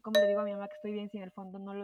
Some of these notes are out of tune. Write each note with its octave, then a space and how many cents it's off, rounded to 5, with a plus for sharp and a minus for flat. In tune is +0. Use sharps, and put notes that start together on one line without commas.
D#5 -40